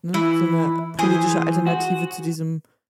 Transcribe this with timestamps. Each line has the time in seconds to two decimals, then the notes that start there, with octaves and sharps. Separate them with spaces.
0.14 E3 E4
0.99 E3 G#4 C5
1.67 F#4